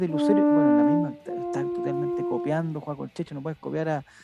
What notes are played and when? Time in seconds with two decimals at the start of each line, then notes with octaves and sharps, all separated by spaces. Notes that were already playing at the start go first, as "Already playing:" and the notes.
0.10 D4
1.28 F4